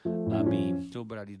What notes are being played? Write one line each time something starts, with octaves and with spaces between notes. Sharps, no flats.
F3 A3
A2
E4
D4
F3 C#4